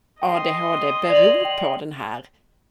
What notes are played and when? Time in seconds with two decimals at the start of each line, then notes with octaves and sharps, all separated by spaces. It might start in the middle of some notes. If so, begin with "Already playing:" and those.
0.22 D#5 G5 C6
1.10 D5 F7 F#7
1.41 G5 F#7